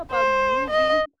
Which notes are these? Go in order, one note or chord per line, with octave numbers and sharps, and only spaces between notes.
C5
D#5